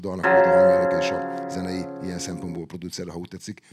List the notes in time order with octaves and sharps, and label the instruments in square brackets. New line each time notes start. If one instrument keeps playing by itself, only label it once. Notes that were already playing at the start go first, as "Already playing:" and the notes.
[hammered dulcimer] C#3 F3 F#3